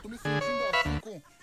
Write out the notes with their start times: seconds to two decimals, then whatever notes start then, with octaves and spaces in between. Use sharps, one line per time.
0.25 D3 G#4
0.41 C#5
0.73 B4 E5 F5 B5 C#6
0.85 D2